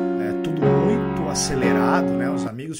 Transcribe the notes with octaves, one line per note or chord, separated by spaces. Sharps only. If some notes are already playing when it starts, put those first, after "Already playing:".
Already playing: F#3 C#4 F4
C#2 C#3 F#3
F#3 C#4 G#4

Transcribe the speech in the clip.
é, tudo muito acelerado, né? Os amigos